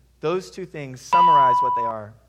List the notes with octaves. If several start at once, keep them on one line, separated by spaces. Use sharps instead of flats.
B5